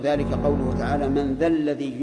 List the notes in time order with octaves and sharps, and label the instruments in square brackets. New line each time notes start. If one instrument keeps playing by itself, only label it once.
[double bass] F#1 F2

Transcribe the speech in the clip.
ذلك قوله تعالى من ذا الذي